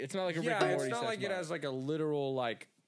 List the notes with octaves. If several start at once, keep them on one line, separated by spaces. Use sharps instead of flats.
F#4 D#5 F5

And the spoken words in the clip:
It's not like a yeah, Rick and Morty. it's not like it has like a literal like